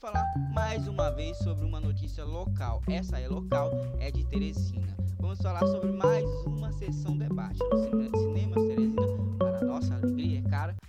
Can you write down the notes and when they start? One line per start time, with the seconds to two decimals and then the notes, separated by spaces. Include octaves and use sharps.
0.14 E2 G5
0.36 C#3
0.56 E2 E5
0.77 C#3
0.99 G1 D5
1.19 G1
1.41 G2
1.62 G1
1.84 G2
2.04 G1
2.26 G1
2.47 G2
2.67 B1
2.88 F#3
3.09 B1
3.31 F#3
3.52 B2 C#5
3.72 B2
3.94 B1
4.15 B1
4.35 G3
4.57 F#2
4.77 F#2
4.99 F#2
5.20 F#2
5.40 F#2
5.61 G3 C#5
5.83 G3
6.04 D3 B4
6.24 G1
6.46 D3
6.66 G1
6.88 D3
7.08 D3
7.31 F#3
7.51 G1
7.61 B4
7.71 A3 C#5
7.93 A3
8.14 G2 A4
8.35 G2
8.56 A3 A4
8.78 A3
8.98 G2 B4
9.19 G2
9.41 F#3 C#5
9.62 B3
9.82 G2
10.03 B3
10.24 G2
10.46 G2